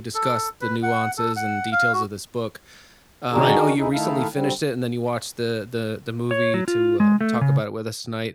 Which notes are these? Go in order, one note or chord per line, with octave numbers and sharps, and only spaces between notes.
A4
B4
F#5
A4
F#5
F5
F#4
D#3 D4 F#4 G#4 A#4
D2 D3 D#4 E4 G#4
D#3 A3 D#4 E4 A4 F5
D3 G3 C4
C#5
F#3
F4
G#3
A3
C#3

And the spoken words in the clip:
discussed the nuances and details of this book. Uh, I know you recently finished it, and then you watched the the the movie to uh, talk about it with us tonight.